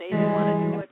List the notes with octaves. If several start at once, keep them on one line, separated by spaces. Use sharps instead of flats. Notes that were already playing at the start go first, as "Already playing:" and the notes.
E3 G3 G#3